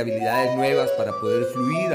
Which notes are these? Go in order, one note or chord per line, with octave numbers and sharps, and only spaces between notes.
C#5
F#5
B5
D#5
F#5
B4
C#5
D6
B4
C5
D6
E5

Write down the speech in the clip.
habilidades nuevas para poder fluir